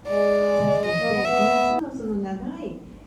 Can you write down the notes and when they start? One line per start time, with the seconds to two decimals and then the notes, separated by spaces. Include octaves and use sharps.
0.08 G#3 D5
0.86 D#5
0.98 A#3
1.11 B3
1.24 B3 E5